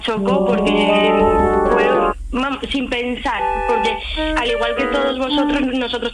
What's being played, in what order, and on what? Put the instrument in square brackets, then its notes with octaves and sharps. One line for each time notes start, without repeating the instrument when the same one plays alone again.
[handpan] G3
F#3
G#3
D4
D#5
A4
A4
F#4
G4
C#5
G#4
F4
[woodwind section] G4 B4 G#5 A5
D#4
D5
A#3 B3 D#4 G#4 A#4 B4
D4